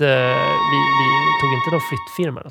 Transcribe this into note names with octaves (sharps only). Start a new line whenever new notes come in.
A#5 C#6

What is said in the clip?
eh, vi, vi, tog inte någon flyttfirma eller